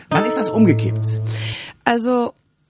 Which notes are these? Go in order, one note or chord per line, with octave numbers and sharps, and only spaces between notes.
D#4 A4
A2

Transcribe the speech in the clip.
Wann ist das umgekippt? Also